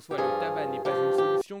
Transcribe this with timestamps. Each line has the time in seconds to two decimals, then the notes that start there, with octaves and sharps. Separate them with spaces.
0.11 G4
0.18 G2 F3 G#4
0.85 G2 F3 G4
1.18 G4